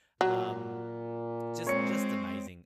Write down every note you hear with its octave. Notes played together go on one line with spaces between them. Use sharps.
A#2 F#3
G#3 C4 C#5 C#7